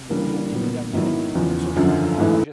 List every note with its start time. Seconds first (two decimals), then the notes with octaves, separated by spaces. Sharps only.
0.10 C#3 E3 G3 A#3 D4
0.51 A#2 F#3 B3
0.93 G#2 D#3 F#3 B3 E4
1.35 E2 C#3 F3
1.76 F#2 D3 F3
2.18 G#2 E3 A3